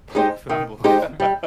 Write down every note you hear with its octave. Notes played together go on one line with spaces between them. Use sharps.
G#3 D#4 G4 C5
D#3
G#3 D#4 G4 C5
G3